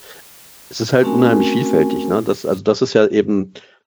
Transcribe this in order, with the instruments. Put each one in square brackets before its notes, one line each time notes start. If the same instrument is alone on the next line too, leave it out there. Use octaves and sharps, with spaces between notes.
[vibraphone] A3 C4 C#4 F#4 A#4 G#5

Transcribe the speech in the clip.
Es ist halt unheimlich vielfältig. Ne? Das, also das ist ja eben